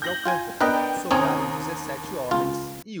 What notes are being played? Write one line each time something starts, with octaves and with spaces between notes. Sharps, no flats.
G6 A#6 F#7
F4 G5 G#5
B3 D4 A#4 B4 D#5 G5
D#2 C4 C#4 C#5 A#5 D#6
C#2 F4